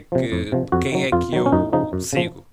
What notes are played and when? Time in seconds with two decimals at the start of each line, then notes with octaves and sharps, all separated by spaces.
0.12 C3 F3
0.32 F2
0.52 C3 F3
0.72 F2 F#4
0.92 D#3 F#3
1.12 F2 F4
1.33 D#3 F#3
1.46 C#4
1.52 F#2 D#4
1.73 C#3 F3 D#4
1.93 F#2
2.13 C#3 F3